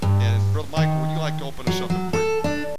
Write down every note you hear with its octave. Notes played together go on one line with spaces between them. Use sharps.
G2
D#3
F#3
F#3
A4
D4